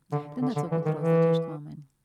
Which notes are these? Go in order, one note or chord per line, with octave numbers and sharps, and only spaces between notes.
D3
D3
D3
E3
D#3
E3